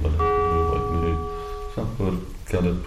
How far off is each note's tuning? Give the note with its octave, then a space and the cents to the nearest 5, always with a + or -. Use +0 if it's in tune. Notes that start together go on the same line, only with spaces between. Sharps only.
G#4 +0 F#5 +0 D6 -40